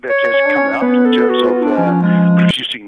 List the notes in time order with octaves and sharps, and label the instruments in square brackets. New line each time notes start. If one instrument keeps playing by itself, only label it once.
[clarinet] C#5
[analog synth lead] C#4
D4
C#4
[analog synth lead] B3 [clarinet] B4
[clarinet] A4
F#4
F4
D4
[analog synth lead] F3 [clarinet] C#4
[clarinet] G#3